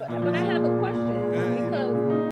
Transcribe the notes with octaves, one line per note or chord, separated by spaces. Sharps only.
A#2
F3
G#3
A#2
A#2
A#2
A#2
G#3
A#2
A#2
A#2
G#3
A#2
C#3
D#4